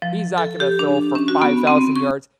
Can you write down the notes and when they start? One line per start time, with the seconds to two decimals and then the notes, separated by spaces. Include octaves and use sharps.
0.02 F3
0.38 A4
0.60 G4
0.79 D4
1.15 C#4
1.28 F#4
1.42 B3
1.67 C4
1.96 C#6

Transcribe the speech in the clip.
He's not going to throw for 5,000 yards.